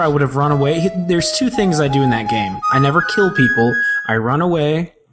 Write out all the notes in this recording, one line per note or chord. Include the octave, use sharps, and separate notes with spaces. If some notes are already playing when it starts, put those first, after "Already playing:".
F#5
E5
D#5
G#5
F#5
G#5
G#5
D#6
G#6
F#6
G#6
G#6